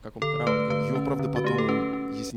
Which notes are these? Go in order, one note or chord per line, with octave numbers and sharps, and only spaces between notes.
D3 A4
A3 B4
D3 B4
C#4
D3
F#4
A3 G4
A4
C#4 B4
C#4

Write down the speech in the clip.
каком-то раунде. Его, правда, потом, если